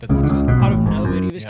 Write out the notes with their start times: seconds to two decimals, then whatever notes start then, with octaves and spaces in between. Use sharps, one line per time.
0.09 C#2 C#3
0.23 D3
0.29 C#2 C#3
0.47 B1 B2
0.60 G#2
0.67 A1 A2
0.86 G#1 G#2
1.05 F#2